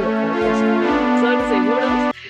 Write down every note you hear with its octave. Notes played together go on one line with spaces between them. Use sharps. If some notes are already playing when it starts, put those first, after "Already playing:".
Already playing: A3 C#4
C#4 F4
B3 D4
B3 D4